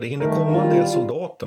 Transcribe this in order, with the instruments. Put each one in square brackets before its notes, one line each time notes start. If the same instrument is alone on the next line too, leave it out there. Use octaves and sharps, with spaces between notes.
[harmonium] G2 A3 [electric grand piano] D#3 A#4
[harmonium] G3 [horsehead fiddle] F4